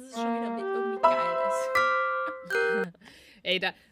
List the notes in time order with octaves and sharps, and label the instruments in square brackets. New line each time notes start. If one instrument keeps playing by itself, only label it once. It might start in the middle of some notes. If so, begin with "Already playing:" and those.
[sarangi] A#3
G4
[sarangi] C5 [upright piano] E5 B5 E6
[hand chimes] D6 F6 [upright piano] B6
[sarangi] G4 [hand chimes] A#4 F#6 G6